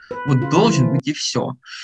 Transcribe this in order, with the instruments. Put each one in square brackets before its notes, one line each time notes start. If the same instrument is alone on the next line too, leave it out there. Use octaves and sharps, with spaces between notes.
[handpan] B4
C#3
F4
E3
F3
D#3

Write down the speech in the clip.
Вот должен быть и все.